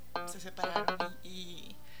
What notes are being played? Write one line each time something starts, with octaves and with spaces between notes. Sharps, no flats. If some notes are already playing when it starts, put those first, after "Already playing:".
F3
F#3
G#3
F#3
F3